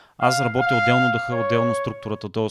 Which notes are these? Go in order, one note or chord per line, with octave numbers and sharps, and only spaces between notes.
F5
F5
C#5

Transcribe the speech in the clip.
аз работя отделно дъха, отделно структурата, т.е.